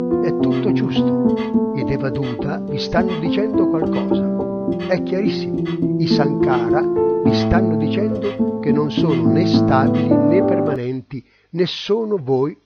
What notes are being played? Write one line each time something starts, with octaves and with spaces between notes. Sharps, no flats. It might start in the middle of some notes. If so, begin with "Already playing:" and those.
Already playing: F3 B3
F4
C3
C3
B3
A3
A3
D4
A4
G3
A4
A3
C4
E4
G3
G3
G3
F3
C4
F3
E3
E3
A3
F4
F4
A4
A2
A3
C4
C5
A3
A3
E3
A2
A2
B3
D4
G4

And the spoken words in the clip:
È tutto giusto. I Devaduta vi stanno dicendo qualcosa. È chiarissimo. I Sankara vi stanno dicendo che non sono né stabili né permanenti, né sono voi